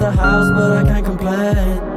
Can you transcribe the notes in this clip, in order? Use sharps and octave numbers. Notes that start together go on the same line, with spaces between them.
C#3 F6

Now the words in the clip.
the house, but I can't complain.